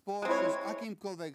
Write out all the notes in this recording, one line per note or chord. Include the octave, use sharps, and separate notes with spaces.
G#3 C4 E4 C#5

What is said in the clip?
spoločné s akýmkoľvek